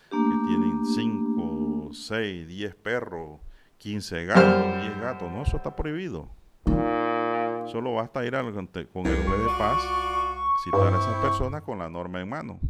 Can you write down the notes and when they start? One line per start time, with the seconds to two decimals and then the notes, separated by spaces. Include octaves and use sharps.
0.11 A3 A#3 D4 G4
4.35 F#2 G3 C5 F6
6.67 A#2 D#4
9.05 C2 G2 D4 A#4
9.27 C#6
9.47 F4 F#4 D5
10.73 G2 C4 E4